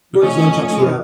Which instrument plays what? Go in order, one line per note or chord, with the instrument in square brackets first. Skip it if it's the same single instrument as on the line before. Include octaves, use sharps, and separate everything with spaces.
[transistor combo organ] F3 A3 D#5 [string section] C#4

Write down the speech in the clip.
because Were- nunchucks were